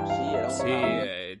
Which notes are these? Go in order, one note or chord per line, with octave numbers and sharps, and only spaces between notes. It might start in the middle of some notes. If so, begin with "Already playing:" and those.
Already playing: G2 E3 G3 G5
F5
F5
E5
C#5
E3 G#3 E5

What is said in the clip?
así. Era un, sí, eh,